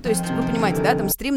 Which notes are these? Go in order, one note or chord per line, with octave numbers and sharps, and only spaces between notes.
F2 D#3 F3
D#3 F3
C3
D#3 F3
G1
D3 E3
G1 D#3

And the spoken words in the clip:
то есть, вы понимаете, да, там стрим